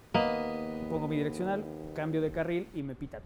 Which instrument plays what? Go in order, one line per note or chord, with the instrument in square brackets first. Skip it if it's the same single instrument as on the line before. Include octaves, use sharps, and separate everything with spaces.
[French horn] D#2 [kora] A#3 [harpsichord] B3 D#5 B5